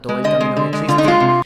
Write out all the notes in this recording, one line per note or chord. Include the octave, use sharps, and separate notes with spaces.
G#3
D3 D#5
G#3
D3
G#3
D3 F4
D#4
G#3 F4
C3